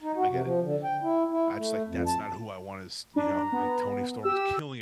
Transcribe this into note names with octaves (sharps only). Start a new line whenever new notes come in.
D#4
F#4
C3
F3
D3
G5
E4
E4
A3
F2
A5
D4 A#5
B3
G4 E6